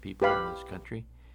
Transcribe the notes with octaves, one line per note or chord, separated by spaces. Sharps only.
G4 B4 F5 B5